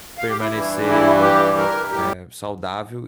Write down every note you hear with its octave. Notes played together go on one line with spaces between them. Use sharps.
F5
G4
E4
G2 E3 G3
E4
G4
A#4
A2 G3 G4